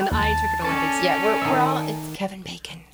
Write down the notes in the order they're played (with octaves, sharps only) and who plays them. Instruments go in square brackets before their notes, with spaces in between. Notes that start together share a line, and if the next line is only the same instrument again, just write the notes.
[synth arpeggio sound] D#2 [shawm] A5
[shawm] C#4 [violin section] A4 D5 G#5 [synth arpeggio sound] A5 C#6
[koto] D#3 E5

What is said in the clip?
And I took her to Laddie's. Yeah, we're we're all. It's Kevin Bacon.